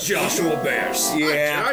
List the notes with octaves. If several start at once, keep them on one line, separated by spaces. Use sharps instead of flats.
G3 G#3 A#3 C#4 E4
A#3 B3 C#5 E5
G3 A#3 C4 E4 F#4
F#3 A3 A#3 C#4 E4 G4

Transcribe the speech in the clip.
Joshua Bess. Yeah.